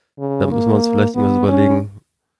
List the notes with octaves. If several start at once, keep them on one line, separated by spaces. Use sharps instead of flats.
C#3
A#3
B3
C#4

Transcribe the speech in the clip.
Da müssen wir uns vielleicht irgendwas überlegen.